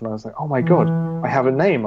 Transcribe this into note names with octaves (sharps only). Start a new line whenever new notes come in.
E3